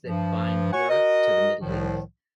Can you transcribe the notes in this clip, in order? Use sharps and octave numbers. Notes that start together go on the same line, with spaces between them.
G2 F3
F#4 C#5 F#5 G#5 C#6
F#4 A#4 D#5
C2 A2 D#3 F3